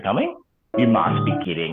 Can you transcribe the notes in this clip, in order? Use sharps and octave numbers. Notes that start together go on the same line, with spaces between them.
E4 C#5
A2 D3 E3 G3 D#6
D4 E4 F#5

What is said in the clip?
coming. You must be kidding